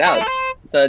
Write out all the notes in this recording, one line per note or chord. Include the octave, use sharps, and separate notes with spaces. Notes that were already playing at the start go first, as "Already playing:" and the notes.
C#5
E4
A4
C5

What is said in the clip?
out. So